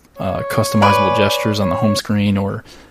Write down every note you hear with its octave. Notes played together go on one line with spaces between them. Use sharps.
C#5
B4 D5 G#5
C#5